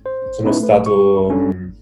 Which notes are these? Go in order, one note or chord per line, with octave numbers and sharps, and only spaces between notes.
C5
B3 C#4 D#4 E4 B4
A3 B4
C#6
G3 C#4 D4 A4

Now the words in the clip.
sono stato